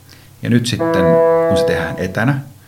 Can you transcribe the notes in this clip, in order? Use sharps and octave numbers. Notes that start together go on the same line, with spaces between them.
E3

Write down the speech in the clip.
Ja nyt sitten, kun se tehdään etänä,